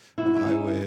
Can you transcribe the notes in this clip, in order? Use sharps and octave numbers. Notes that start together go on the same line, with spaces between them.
E4 F#4
E4
C#4 D#4